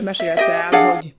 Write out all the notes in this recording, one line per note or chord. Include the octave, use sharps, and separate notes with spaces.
E5
G4 D#5 E5
D4 G#4 F5 F#5